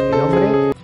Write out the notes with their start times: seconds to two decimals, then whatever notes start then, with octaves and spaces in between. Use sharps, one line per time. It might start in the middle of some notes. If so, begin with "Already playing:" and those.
Already playing: C#3 C5 D#5
0.13 A4
0.33 G#4
0.54 G#4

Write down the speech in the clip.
El hombre,